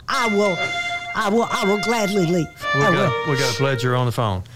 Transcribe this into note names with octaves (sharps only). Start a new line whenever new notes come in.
F5
F5
D5
A#4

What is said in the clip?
I will, I will, I will gladly leave. We I got will. we got a pledger on the phone.